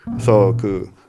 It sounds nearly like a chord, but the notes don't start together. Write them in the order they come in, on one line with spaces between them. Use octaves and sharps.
A#3 C#4 A#2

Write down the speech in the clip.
그래서 그